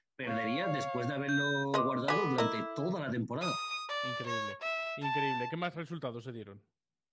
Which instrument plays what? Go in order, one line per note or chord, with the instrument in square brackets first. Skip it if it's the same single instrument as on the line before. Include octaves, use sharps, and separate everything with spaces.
[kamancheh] C#5 F5
[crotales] G6
[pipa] G#3 [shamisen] B4 D#5 [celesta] C6 D6
[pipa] B3 [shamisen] F#4 G#5 [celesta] A4 D6 B6
[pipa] E4 [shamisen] A#4 D#5
[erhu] D#6
D5
C#5
E5
A5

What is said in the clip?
perdería después de haberlo guardado durante toda la temporada. Increíble, increíble. ¿Qué más resultados se dieron?